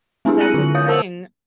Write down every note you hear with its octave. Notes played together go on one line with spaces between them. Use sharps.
G#3 C4 D4 E4 G4 G#4
F#6 A#6 C#7 D#7 F#7
D3 F4
C#5 F5 D#6 G6
A#4 C5 A5 E6